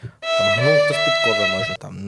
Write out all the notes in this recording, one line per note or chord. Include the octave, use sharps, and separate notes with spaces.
E5
D5
E5